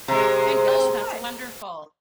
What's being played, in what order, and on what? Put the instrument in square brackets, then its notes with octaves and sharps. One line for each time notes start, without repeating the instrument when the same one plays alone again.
[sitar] C3 G#3